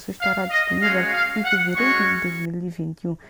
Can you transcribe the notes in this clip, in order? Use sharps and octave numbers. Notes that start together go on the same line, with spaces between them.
F5
D#5
G#3 C#4 F#4 F5
F5
F#5
G#3 C#4 F#4 C#6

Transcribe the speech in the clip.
só estará disponível em fevereiro de 2021.